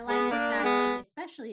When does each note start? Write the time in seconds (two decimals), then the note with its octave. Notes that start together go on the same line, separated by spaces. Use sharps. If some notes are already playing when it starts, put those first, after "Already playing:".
0.09 G#3 B3
0.31 A#3 D4
0.58 D4
0.64 G#3 B3